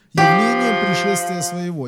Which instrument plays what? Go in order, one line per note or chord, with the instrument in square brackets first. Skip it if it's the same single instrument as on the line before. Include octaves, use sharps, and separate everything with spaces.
[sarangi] F3 [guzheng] G4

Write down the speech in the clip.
явлением пришествия своего.